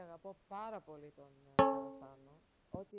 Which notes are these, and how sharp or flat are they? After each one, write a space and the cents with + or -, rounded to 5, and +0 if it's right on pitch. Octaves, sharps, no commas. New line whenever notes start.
C#4 -35 A4 +0 C#5 +0